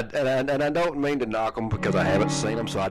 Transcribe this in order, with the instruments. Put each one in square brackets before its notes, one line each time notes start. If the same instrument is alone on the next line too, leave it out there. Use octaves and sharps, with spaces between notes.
[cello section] D3 D#3 F#3 C#4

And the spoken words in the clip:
and I and I don't mean to knock them because I haven't seen them. So I